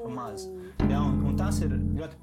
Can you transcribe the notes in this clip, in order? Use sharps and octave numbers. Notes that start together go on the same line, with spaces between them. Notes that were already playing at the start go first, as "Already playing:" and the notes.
F1 D3 G#3